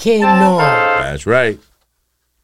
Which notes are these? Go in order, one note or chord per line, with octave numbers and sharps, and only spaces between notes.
C4 A5
C#3 D#4 A4 C5 F5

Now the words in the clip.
Que no. That's right.